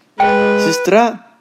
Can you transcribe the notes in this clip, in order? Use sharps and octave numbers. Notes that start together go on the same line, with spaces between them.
G#3 B4 G5